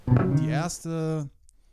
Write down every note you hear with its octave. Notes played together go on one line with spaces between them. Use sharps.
B2
G2
F#3
C#3
D#3